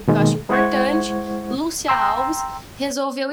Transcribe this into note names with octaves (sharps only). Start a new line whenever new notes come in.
B2 D#3 G#3 A#3
G#3 E4 C5 F#5 C#6 G#6
G5 A#5 C6 E6